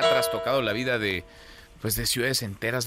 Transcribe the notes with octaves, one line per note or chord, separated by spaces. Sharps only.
E4 A#4 F#5 C#6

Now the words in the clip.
ha trastocado la vida de pues de ciudades enteras,